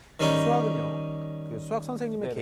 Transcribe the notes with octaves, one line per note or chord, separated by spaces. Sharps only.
D#3 G3 C#4 D#4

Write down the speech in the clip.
수학은요. 그 수학 선생님의 네네.